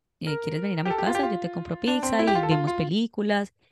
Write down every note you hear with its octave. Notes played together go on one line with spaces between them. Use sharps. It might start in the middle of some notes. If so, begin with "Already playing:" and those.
A#4
G4
A4
G4
F4
G4
F4
D4
C4
E4
G4
F4
A4
F4
F4